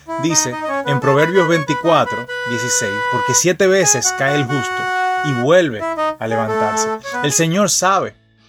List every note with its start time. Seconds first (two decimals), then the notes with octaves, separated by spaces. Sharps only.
0.08 E4
0.30 D#4 D#5
0.52 D#4 D#5
0.64 D#5
0.69 C#4 C#5
0.85 B3 B4
1.02 A4 A5
1.18 B4 B5
1.34 B4 B5
1.51 C#5 C#6
1.68 B4 B5
1.84 D#4 D#5
2.06 B4 B5
2.28 B4 B5
3.83 G#4 G#5
4.04 F#4 F#5
4.27 F#4 F#5
4.49 F#4 F#5
5.81 E4 E5
5.97 D#4 D#5
6.30 G#4
6.47 A3 A4
7.04 C#5
7.13 B3 B4
7.30 G#4 G#5